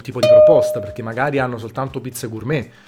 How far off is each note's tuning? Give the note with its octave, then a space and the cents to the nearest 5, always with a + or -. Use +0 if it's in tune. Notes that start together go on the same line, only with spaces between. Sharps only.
D#5 -30